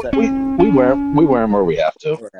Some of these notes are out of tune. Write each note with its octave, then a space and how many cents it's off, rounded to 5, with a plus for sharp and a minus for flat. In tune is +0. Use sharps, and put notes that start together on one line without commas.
C#4 -45
C#4 +35